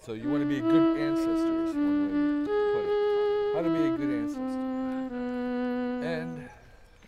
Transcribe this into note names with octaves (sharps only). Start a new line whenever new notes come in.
D4
E4
E4
D4
D4
G#4
G#4
E4
D4
C4
B3